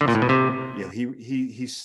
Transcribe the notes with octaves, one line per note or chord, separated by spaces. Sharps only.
D3
A#2
A2
B2
C3